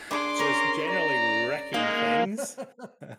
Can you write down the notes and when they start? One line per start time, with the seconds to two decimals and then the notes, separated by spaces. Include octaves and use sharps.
0.11 D4 G#4 C6 D6
0.39 C#4 A#4 A#5
0.88 D5 A#5
1.74 G#3 A#3 D#4